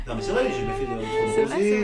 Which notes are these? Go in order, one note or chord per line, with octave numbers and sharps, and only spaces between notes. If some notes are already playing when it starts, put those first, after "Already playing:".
G4
A4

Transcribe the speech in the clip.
non, mais c'est vrai, j'ai jamais fait de, trop de rosé.